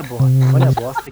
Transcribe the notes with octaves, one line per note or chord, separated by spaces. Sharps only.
C3